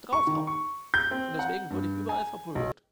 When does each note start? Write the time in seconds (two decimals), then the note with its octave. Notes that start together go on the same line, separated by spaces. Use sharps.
0.13 C#6
0.27 D#3
0.47 C#6
0.94 G6
1.11 C4
1.39 F#5
1.70 G2
2.09 G#5
2.55 B1